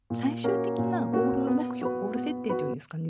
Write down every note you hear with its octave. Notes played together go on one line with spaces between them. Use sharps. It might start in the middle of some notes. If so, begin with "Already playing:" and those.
A#2
A#3 C#4 F#4 A#4
A#2
A#3 C#4 F#4 A#4
B3
F#4 B4
B3
F#4 B4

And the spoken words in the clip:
最終的なゴール目標、ゴール設定というんですかね。